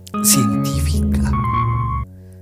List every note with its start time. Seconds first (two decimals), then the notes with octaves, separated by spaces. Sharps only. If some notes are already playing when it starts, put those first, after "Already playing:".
0.14 G#3 D#6
0.34 C#4
0.53 C#3
0.73 D#2
0.94 G#3
1.13 C2
1.33 A#2 C#6
1.44 C6
1.53 A#2 C#6
1.74 C#2